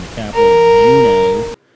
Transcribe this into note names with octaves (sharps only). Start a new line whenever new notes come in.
A#4